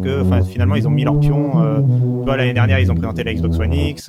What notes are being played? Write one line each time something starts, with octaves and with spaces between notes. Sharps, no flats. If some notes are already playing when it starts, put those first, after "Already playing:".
Already playing: F#2
F#2
G2
A2
D3
E3
D3
C#3
B2
A2
F#2
F#2
E2
F#2
E2
E2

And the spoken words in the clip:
que, finalement, ils ont mis leur pion. euh, tu vois, l'année dernière, ils ont présenté la Xbox One X.